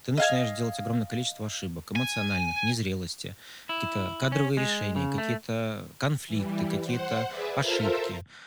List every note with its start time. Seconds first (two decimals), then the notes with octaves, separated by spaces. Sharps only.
0.17 D#5 F5 G#5
1.96 G#5
3.69 E4
4.32 C#4
4.57 G#3
4.96 C#3
5.18 A3
6.27 E3 G3
6.84 C5 F#5
7.27 G#4 B4 D5 E5
7.60 F4 A4 A#4 C5 E5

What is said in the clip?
Ты начинаешь делать огромное количество ошибок, эмоциональных, незрелости, какие-то кадровые решения, какие-то конфликты, какие-то ошибки.